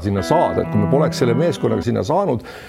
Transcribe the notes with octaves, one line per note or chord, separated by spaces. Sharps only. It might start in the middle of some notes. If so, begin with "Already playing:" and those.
B3 E4
E3
G3
B3